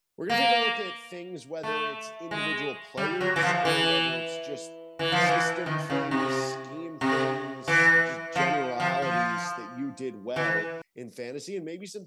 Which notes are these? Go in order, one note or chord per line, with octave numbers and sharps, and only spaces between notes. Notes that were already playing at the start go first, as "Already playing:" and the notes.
A#3
A3
G#3
G3
F#3
E3
F3
E3
E3
F3
E3
D#3
C#3
C3
C3
E3
F3
F3
F3
E3